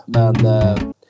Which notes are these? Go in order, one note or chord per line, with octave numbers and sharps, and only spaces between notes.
A#2
A#2 D4
G2
A3 C#4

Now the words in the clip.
Men, eh,